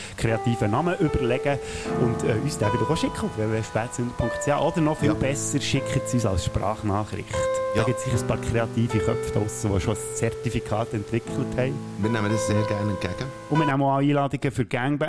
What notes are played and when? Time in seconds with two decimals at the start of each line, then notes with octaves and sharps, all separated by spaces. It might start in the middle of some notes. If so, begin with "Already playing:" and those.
Already playing: G2
0.29 G4
1.07 A4
1.85 E2 D3 F3 A3
2.63 B4
4.20 D5
4.98 A2 E3 A3
5.76 C5
7.33 C5
8.11 B2 G3
8.90 A4
11.25 A2 E3 A3
12.03 B4
12.29 C5
12.56 B4
13.55 B4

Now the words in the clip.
kreativen Namen überlegen und äh, uns den vielleicht auch schicken auf www.spätzünder.ch oder noch viel Ja. besser, schickt es uns als Sprachnachricht. Ja. Da gibt es sicher ein paar kreative Köpfe draussen, die schon ein Zertifikat entwickelt haben. Wir nehmen das sehr gerne entgegen. Und wir nehmen auch Einladungen für Gangbang.